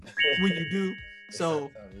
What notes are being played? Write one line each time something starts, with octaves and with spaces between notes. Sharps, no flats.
G#6 A#6 C#7 F7 F#7